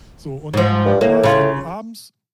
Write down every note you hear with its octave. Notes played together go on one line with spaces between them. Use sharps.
G#2 F3
G2
A2 A#3
C#3 F4